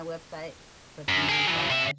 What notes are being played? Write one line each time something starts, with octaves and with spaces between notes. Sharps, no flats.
F#2
G#4 A#4
E3 F#3
C3 E5